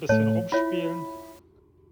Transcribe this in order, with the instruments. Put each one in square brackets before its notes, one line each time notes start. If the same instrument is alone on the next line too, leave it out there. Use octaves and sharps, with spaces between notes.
[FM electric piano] A2 A3 [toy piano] C#5 A5
[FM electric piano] E4 B5 [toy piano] F4 C#5